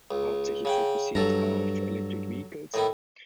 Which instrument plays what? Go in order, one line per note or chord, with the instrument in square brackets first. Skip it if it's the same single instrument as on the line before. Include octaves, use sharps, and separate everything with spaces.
[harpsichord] C#2
C#3 F#5 G5
[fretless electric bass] G2 [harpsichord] F#3 A4 A#5
[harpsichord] A2 D#3 E4